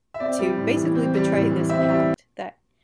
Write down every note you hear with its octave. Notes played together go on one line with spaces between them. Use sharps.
E5
C4 D5
G3
A2
E3
C4
G3
A2
E3
C4 E5
G3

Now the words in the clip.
to basically betray this pact that